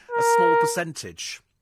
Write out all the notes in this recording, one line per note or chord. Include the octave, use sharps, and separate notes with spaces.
A#4